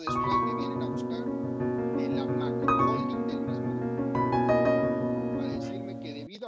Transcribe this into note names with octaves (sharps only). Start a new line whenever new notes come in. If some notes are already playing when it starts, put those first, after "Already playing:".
B2 D#6
C#6
B2 B5
C#6
A#3
C#4
B2
B2
A#3
C#4
B2
B2
A#3
C#4
B2
B2
A#3
C#4
D#6
B2 C#6
B2
A#3
C#4
B2
B2
A#3
C#4
B2 B5
B2 G#5
A#3 D#5
C#4 D#5
B2
B2
A#3
C#4
A#2